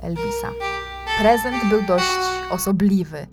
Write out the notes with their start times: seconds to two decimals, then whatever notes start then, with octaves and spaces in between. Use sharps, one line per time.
0.16 A#4
0.61 G4
1.07 A4
1.52 G4
1.98 F#4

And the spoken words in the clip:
Elvisa. Prezent był dość osobliwy,